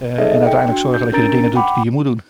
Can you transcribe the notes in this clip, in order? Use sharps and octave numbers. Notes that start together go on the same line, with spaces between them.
D#4 G#4 A4 D#5 E5
G5
D4 F#4
G6
C#4 D4 A#4 A#5 A6 D7
F#5 G5 B5 D6